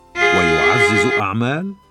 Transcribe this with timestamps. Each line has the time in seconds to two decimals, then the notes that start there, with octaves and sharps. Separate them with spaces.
0.16 F4 G#4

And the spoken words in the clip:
ويعزز أعمال